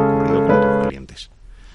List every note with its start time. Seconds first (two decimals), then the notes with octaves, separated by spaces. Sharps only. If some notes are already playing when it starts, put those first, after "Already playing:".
Already playing: C#3 G#3 C#4 G#4 A4
0.30 A4
0.49 C#3 G#3 C#4 B4